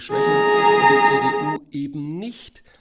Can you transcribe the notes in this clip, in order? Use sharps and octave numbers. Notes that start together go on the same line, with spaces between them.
G#4 A#5